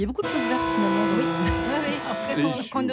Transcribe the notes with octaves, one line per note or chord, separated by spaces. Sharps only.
E4 B4 C5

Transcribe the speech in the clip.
y a beaucoup de choses vertes finalement dans Oui. vos... Oui, oui. Après, qu'on, ne